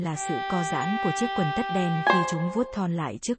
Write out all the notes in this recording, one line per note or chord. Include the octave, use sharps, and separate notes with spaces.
G4
C5 G#5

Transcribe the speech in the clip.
là sự co giãn của chiếc quần tất đen khi chúng vuốt thon lại trước